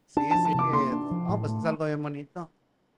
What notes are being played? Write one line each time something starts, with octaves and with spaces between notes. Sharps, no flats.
D4 A5
F3 A5
A5
C3 D6
A#3 C6
D4
F3
A2
A3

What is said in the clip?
Sí, sí, no, pues es algo bien bonito,